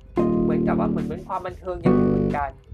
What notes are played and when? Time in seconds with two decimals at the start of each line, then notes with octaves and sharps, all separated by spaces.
0.17 D#1 F4 D#5
1.86 G1 G3 B3 F#4